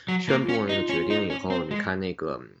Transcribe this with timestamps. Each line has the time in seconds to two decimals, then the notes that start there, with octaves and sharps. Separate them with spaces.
0.08 F#3
0.29 A#3
0.42 F4
0.49 C#4
0.69 D#4 G4
0.74 F4
0.89 C#4
1.10 D#4
1.30 C#4
1.50 C4
1.71 G#3